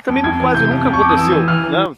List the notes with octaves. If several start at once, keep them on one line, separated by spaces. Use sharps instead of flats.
F2
F2 G#6
E3
C3 G6
F2
F2
C#6
F2 D6
D#6
E3 E6
E3
E3 F6
E3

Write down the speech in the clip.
também não, quase nunca aconteceu. Né?